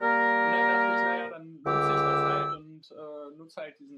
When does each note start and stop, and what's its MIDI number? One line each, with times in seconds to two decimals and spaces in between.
0.01 1.27 55
0.01 1.27 58
0.01 1.27 70
1.66 2.52 37
1.66 2.52 50
1.66 2.52 67
1.66 2.52 86
1.66 2.52 88